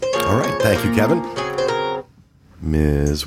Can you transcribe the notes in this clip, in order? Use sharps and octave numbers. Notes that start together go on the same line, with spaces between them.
C5
C#3 F3 A#3 C#5
C#5
C5
A#2 F3 A#3 A#4
C#3 F#3 C4 G#4
C5
A#4